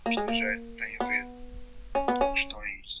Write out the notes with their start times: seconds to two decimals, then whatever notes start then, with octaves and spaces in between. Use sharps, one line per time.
0.06 A#3
0.17 G#3
0.28 A#3
1.00 B3
1.95 C#4
2.08 B3
2.21 C#4